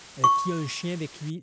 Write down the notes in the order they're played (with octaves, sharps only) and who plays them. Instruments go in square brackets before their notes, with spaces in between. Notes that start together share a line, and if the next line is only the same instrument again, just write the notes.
[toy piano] C#6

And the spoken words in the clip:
euh, qui a un chien avec lui.